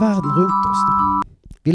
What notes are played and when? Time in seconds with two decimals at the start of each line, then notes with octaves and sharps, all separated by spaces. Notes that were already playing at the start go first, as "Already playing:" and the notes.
Already playing: G3 F4 B5 D6
0.23 G3 C6 E6
0.49 B5 D6
0.62 G3
0.74 C6 E6
0.99 D4 B5 D6